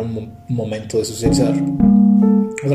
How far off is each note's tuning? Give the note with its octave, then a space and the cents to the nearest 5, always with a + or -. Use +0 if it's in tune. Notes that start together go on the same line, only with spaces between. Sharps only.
D3 +0 F3 +0 C#4 +0
G3 +45 A#3 +15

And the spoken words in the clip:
un momento de socializar. De